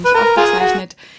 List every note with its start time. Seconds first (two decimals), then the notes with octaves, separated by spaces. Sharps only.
0.05 B4
0.14 A#4
0.37 F4 G#4
0.60 F#4